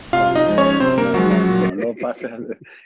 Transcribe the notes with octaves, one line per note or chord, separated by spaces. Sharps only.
C3 F4 F5
D#4 D#5
F3 G#3
C#4 C#5
C3 C4 C5
A#3 A#4
F3 F#3 G#3 F#4
F#3 F#4
A#2